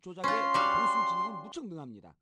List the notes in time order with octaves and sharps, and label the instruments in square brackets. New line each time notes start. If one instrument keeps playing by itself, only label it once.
[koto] C#4 F4 [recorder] C6
[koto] G3 F#4 F5